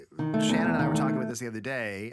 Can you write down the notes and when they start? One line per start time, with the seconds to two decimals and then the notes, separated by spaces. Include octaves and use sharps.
0.19 D#3
0.34 A3
0.49 E2
0.64 E2
0.79 D#3
0.94 A3